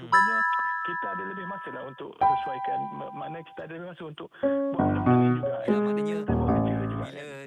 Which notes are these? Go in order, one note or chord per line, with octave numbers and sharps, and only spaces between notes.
B5 E6 G#6 A6
G5 B5
C#4
G1
B2
C#5
G#3
D#1
A1